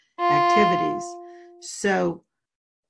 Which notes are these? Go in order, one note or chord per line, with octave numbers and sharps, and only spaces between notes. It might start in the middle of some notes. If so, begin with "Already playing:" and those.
F4